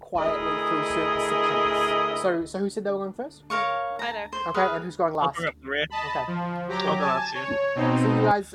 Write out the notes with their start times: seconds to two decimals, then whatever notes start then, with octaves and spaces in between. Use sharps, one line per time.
0.18 D2 E4 G#4 A#4 D#5
3.50 A#4 C#5 F5 C#6
3.99 A5 A#5
4.33 C5
4.54 G#4 A#4 B4
5.90 D#5 A5 B5
6.27 F3
6.68 F#3 G4 A#5 D6
6.99 G#5 A5
7.35 C#5
7.75 B2 C4 D#4